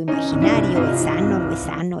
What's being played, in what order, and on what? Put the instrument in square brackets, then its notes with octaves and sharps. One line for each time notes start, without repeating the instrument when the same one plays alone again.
[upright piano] E3 C#4 D#4
C2
D4 E4
C3
C2 D#4 F4
E3
C2
E3